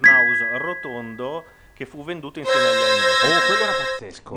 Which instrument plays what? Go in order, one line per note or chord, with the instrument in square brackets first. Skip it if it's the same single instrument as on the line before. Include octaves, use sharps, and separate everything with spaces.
[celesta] G#6 B6
[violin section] C5 E6 G#6 A#6